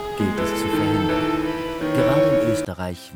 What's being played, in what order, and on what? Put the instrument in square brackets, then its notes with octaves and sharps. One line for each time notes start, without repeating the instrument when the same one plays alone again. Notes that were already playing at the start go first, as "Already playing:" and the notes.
Already playing: [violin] G#4
[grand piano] G#3
[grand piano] E3 [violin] A4
[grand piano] D#3
E3
[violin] B4
[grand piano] D#3 [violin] C#5
[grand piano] E3